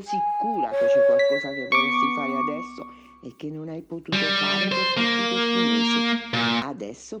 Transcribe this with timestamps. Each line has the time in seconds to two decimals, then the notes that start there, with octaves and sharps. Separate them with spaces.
0.07 G#5
0.71 C#5
1.19 B6
1.72 B3 C#6 D6
4.13 G3
4.72 C5
4.97 A#3
6.34 A#2